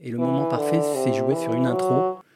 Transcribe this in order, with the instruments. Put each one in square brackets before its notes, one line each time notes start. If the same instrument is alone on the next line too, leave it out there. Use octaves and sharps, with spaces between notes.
[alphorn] E3
D3
C3
E3
F#3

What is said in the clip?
Et le moment parfait, c'est joué sur une intro,